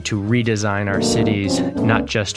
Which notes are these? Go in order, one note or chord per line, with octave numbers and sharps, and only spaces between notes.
B2 D#3 F#3 A3 A#3 D4
G2 B2 F3 C4 C#4
A3 B3 C#4 D4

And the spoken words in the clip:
to redesign our cities, not just